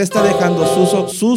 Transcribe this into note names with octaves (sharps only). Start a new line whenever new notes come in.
C5
E2 C3 F3 C#5
E2 C3 F3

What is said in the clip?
está dejando su, su